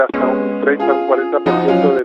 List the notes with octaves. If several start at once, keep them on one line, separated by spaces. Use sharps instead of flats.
G#3 B3 C#4
F4 G#4
F3 D#4 F#4
F#3 C#4 F4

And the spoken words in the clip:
hasta un 30 un 40% de